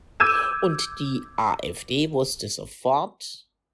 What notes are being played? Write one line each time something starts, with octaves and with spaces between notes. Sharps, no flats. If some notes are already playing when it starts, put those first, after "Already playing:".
D6 E6 G6 G#6 D#7 E7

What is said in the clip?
Und die AfD wusste sofort,